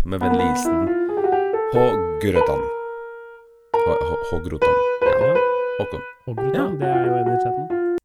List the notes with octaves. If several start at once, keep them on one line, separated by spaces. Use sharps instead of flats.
B3
A#3
B3
E4
F4
G#4
G4
F#4
G4
A4
A4
B4
A#4
A#4
B4
B4
C5
C5
B4
G4
F#4
F4
F#4
F#4
F4